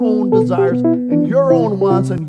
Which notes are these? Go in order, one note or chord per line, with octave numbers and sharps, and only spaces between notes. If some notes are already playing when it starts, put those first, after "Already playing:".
Already playing: B3
B2 A4
G4
B3
E4
E3 D4
C3 E4
G4
C3 F4